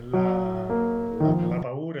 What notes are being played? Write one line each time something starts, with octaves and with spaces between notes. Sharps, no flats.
F#3
A#3
D#3
F3